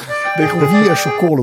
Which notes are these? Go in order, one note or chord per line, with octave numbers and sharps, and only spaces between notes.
D5
G5
G#4
G#4
D5
G5
G#4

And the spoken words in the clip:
Da jih oviješ okolo.